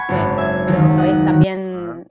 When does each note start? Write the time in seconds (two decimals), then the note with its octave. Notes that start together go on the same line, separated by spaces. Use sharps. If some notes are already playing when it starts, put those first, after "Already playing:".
Already playing: F#5 G#5 B5 C#6
0.09 G#1 F#2 C#3
0.38 E5 G#5
0.68 D#2 D#3 F#3
0.98 D#5 F#5
1.29 D#3